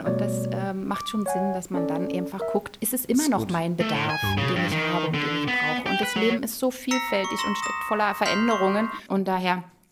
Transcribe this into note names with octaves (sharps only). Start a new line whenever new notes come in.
B2 G3 A3 C#5 D5
D6
C#5 F#5 G#5
C#4 A4 D5
A#4 E5
A3
A2
G#5
C#3
G2
D#3
D3
B3
G4
B4
F#3
A#5 E6 A#6 B6 C#7
C#6
C6 A#6 E7
D#6 A#6 E7
C6 F6 G6 B6 C7 F7
C6 C#6